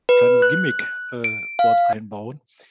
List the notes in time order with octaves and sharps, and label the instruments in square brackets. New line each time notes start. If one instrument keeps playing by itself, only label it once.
[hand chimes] B4
F#6
D7
F5